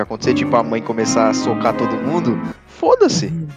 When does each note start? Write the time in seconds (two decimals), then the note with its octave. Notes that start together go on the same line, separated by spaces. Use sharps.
0.21 D2 G2 C4 D4 C#5
0.60 D#3
1.00 C4 D#4 F4
1.39 A2 D3 G#3 D#4 G4
1.71 C4 G#4 B4 C5
2.04 E3 F3 A3 A#3 C4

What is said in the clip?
acontecer, tipo a mãe começar a socar todo mundo, foda-se.